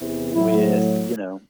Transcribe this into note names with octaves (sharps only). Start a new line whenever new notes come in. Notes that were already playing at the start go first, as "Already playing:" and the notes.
Already playing: E2 C3 E3
A2 F#3 E4